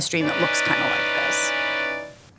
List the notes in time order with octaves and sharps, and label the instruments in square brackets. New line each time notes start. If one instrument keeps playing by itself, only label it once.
[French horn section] E3 C#4 D#4 B4 D5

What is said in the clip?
stream that looks kind of like this.